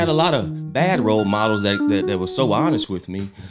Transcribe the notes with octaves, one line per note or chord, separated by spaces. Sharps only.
F4
D#3
E3
B3
F6
D4
F#4
D#3
D#4